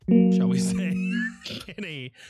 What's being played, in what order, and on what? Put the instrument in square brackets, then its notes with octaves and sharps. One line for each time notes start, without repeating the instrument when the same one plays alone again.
[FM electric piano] F#3 A#3